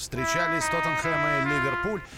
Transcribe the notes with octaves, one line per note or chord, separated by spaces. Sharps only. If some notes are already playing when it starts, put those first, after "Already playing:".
E4
D#4
E4
F4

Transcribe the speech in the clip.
Встречались Тоттенхэм и Ливерпуль.